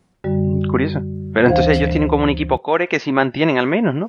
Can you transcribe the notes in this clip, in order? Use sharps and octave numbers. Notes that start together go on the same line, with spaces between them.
F#2 D3 G3
D2 E3 C5 F5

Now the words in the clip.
Curioso. Pero entonces ellos tienen como un equipo core que sí mantienen al menos, ¿no?